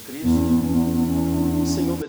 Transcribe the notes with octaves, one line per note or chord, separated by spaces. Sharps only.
E2 B3
C#4
B3
E2 C#4
B3
C#4
D4
D4
C#4